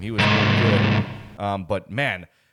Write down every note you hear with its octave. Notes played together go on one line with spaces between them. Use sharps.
C2 G#2